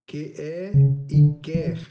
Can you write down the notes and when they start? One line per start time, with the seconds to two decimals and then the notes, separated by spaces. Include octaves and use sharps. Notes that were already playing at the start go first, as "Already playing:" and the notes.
0.74 C#3
1.14 D3
1.54 E3